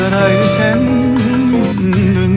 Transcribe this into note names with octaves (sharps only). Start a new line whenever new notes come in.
E3 G3 A#3 D5
B3 D#4 G#4
C4 F4 A#4